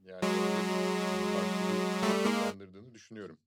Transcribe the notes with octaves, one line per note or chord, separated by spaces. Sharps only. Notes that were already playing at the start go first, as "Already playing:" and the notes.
F#3 G#3
G3 A3
G#3 A#3